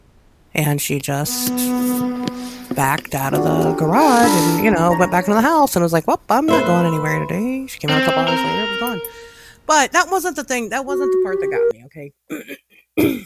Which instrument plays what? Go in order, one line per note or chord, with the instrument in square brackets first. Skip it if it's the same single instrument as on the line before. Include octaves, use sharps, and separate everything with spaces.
[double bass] B3
[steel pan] D4 F4 F#4 A4 D5
G4 A#4
A4 G5 G#5
D4 F4 A#4 A5 B5 E6
C#5 A#5
[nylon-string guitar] B4 C5 E5
[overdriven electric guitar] C4
A#4
[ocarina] F#4
G4
A#4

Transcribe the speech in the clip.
And she just backed out of the garage and, you know, went back into the house and was like, well, I'm not going anywhere today. She came out a couple hours later, it was gone. But that wasn't the thing. That wasn't the part that got me, okay?